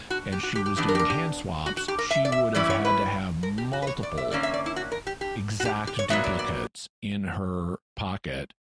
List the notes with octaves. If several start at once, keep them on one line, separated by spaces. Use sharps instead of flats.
F#4
G4
F#4
G4
G4
E3 B3 D4 G4
A#4
G4
A#4
G4
F#4
F#4
G4
A#4
E5
D5
E5
E3 G3 C#4 E4 D5
C#5
B4
A#4
G4
F#4
B4
C#5
D5
E5
D3 A#3 C#4 D5
E5
D5
E4
F#4
A#4
G4
G4
F#4
G4
G4
C#5
A#2 F#3 B3 E5
D5
D5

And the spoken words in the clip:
and she was doing hand swaps, she would have had to have multiple exact duplicates in her pocket,